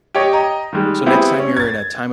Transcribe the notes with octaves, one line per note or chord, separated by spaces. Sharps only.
G4 C#5 D#5
D#5 G5 A#5
D#3 G3 G#3
B3 C4 E4 G4 G#4
C#4
G#6 A6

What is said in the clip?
So, next time you're in a time